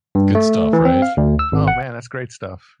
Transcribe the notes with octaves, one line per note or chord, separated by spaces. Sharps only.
G2
A3
E3
C4
F5
D2
E6
G#1
F#5